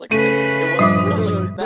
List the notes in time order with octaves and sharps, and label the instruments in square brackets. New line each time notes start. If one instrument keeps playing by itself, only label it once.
[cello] C#3 B4 [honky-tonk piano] A3 D#7
[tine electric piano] G2 A#2 F3 [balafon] G3 E5 D6 [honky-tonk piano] D#6